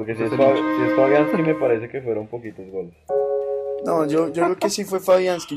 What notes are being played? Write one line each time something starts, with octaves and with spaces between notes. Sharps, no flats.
D#4 C5
G#4 C#5 F#5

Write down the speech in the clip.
Porque si Es es Fabianski me parece que fueron poquitos goles. No, yo, yo creo que sí fue Fabianski.